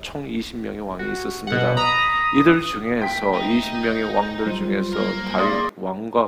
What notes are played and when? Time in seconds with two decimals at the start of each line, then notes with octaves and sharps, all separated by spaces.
0.99 F#4
1.47 B2 F#5
1.77 A#5 B5 D#6
3.02 A3 G5 B6
3.33 D#4
4.46 F#3 G3 F4 C5
4.93 A#3 A#4
5.39 G#4 D5 C6 D#6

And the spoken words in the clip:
총 20명의 왕이 있었습니다. 이들 중에서 20명의 왕들 중에서 다윗 왕과